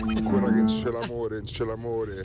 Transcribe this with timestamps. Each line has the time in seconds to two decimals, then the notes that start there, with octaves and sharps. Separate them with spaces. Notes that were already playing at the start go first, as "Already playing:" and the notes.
Already playing: A2
0.29 G2
0.43 A2
0.57 A3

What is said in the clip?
Ancora che non c'è l'amore, non c'è l'amore.